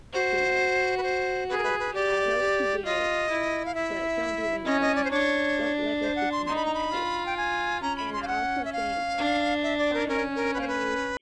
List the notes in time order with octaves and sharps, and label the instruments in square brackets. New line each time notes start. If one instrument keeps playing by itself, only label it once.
[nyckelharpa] F#4 [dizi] C5
[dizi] B4
C5
[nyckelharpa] G#4 [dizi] B4
[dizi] A#4
B4
B4
[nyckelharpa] G4 [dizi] D5
[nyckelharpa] G4
[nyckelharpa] F4 [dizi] D#5
[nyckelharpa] E4
[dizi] F5
[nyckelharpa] E4 [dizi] E5
[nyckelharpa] C#4 [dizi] D#5
[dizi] D#5
D5
C5
[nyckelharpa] D4 [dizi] C#5
[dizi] C5
F#5
C6
[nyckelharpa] D#4 [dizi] C6
[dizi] B5
A#5
B5
[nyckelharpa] F4
[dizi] G5
G#5
[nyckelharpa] C#4 [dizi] A#5
[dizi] B5
C6
F5
F#5
E5
F5
[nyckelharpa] D4
[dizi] E5
D5
A#4
[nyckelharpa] C#4 [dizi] A#4
[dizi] A#4
B4
C5
B4